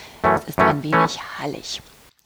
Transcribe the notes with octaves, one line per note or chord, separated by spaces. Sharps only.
F#2 E3 A3 C#4
F#2 E3 A3 C#4
E3 A3 C#4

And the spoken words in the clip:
es ist ein wenig hallig.